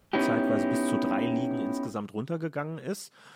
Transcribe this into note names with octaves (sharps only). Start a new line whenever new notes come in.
B3 C#4 D#4 E4 G4